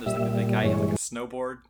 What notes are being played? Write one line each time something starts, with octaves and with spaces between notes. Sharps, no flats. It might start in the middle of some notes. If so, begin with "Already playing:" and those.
A#2 G3 E5
G2 E3 G#3 C#5